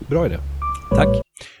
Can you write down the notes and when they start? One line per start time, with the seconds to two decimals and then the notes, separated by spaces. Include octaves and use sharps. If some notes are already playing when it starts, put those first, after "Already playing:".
0.16 C#2
0.62 D6
0.91 A#1 A2 G3 A3 B4 C#5